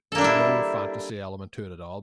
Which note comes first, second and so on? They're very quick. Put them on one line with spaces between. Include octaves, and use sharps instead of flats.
A4 A#3 D4 G3 E4